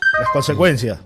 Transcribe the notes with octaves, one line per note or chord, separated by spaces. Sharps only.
G6
D#5
C6